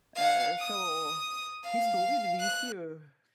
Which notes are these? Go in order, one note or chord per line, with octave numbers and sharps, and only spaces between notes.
F5 F#5
D#6
F5
F#6